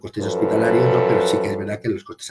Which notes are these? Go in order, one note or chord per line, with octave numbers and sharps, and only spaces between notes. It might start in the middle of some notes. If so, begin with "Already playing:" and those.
F#2 F3 A4 B4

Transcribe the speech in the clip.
costes hospitalarios, ¿no? pero sí que es verdad que los costes